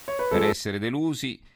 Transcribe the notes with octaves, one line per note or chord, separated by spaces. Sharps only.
C#5
B4
F3 G#3 A4